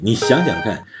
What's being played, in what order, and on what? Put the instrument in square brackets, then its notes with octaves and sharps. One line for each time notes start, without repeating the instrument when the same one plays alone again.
[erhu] D#4 [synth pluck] G#4 [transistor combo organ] G5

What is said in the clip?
你想想看，